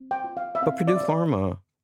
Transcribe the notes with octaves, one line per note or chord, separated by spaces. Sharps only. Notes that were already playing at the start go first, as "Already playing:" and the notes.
Already playing: C4
G5
F4
F5
E5
C4 F5
D5
E5
F4 D5